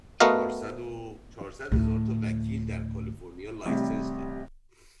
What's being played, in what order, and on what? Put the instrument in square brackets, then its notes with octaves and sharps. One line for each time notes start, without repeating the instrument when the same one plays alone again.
[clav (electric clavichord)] A3 B3 F#4 A#4 D#5 F5
[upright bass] D2 A2
[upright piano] A1 C3 G3